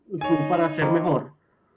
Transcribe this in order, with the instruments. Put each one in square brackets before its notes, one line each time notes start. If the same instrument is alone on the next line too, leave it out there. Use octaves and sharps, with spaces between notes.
[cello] D#4 [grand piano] C#5 G#5
[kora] D#3 F3 A#3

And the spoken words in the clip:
Tú para ser mejor,